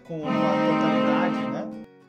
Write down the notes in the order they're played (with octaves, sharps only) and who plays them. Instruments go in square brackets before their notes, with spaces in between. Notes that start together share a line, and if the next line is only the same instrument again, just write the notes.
[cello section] D#3 G3 A3 C4 D#4